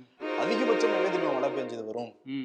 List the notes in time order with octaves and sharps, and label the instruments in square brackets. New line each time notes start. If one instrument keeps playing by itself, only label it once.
[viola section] D#4 F4 F#4 G#4 A#4 C5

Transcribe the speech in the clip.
அதிகபட்சம் எங்க தெரியுமா மழை பெஞ்சது வரும்?